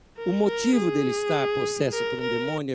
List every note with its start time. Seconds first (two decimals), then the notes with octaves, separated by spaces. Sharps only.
0.17 A#4
0.46 A#4
0.75 G#4
1.93 A#4
2.21 A#4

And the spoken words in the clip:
o motivo dele estar possesso por um demônio